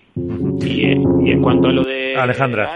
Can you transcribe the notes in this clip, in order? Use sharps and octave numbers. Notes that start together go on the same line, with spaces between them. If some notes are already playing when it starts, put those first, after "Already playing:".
F2
C#3 F#3
F2
C#3 F#3
F2
C#3 F#3
F2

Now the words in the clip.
y, y, en cuanto a lo de Alejandra.